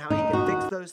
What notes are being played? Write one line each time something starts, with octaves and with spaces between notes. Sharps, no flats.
D#2 D#4
F#4